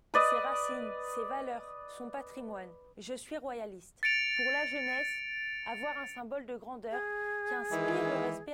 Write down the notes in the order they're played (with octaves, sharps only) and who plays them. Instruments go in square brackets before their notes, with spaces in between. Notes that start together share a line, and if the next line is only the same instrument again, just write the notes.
[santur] B4 D5 D#5
[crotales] A6 C#7 D7 F7
[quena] G#4
[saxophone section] D#3 E3 G#3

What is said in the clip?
ses racines, ses valeurs, son patrimoine. Je suis royaliste. Pour la jeunesse, avoir un symbole de grandeur qui inspire le respect